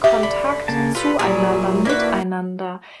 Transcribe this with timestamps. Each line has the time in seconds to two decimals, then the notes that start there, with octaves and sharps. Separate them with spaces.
0.04 G4 E5
0.23 D3 B5
0.68 C#3 A#3 A5
0.95 F4 G4 A4 B4
1.19 A#2 F#3 G3 E4 G#4
1.85 A#3 D4 E4 F#4 B4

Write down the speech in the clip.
Kontakt zueinander, miteinander.